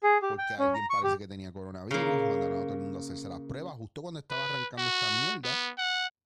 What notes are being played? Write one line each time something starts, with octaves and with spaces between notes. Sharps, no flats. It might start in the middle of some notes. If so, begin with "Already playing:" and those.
G#4
G4
G5
C#4
A#5
C#6
G4
C#3 A#3
B4
F#4
B3
F#5